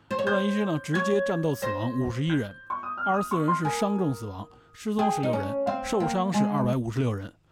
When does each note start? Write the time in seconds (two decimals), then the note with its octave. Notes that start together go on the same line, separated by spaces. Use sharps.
0.11 C5
0.19 C#5
0.27 C5 G6
0.94 C#5 G#6
1.62 C5 A#6
2.30 G6
2.70 C#6
2.83 D#6
2.97 F6
3.14 D#6
3.31 C#6
3.48 C6
3.65 A#4 G#5
4.99 G#4 G5
5.23 D#4
5.33 C#4
5.66 C4 F5
6.00 A#3 G5
6.34 G#3 G#5